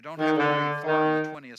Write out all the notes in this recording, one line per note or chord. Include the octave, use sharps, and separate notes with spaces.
D#3
D3
D#3